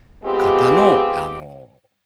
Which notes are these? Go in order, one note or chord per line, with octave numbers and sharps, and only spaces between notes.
G#3 B3 C4 F4 G4